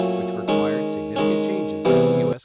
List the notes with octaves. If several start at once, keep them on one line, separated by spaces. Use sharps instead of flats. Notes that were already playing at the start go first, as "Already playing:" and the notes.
Already playing: A#2 F#3 A3 C#4
D#3 G#3 C#4
D#3 G#3 C#4
E2 C3 E3 G3